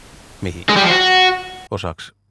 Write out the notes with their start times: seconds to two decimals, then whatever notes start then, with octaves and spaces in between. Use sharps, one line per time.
0.69 G#3
0.76 G3
0.83 F3
0.90 F#4